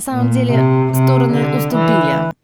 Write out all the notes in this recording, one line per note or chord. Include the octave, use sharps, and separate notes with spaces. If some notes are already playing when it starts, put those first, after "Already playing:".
A#2
C3
C3
D3
E3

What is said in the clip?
самом деле стороны уступили